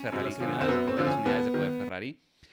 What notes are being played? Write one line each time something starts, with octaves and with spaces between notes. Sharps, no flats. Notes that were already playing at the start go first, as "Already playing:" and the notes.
Already playing: C#4
F#2
D3 F3
C4
F#2 B3
C4
D3 F3
C#4
D#2 B3
D#3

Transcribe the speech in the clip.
Ferrari las en unidades general, de poder. las unidades de poder Ferrari